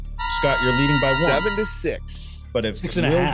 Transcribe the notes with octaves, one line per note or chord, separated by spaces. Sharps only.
A#5 B5 F6